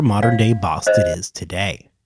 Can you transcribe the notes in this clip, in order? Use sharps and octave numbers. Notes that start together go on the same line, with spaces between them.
D5 F5
C5 D#5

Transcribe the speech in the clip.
modern day Boston is today.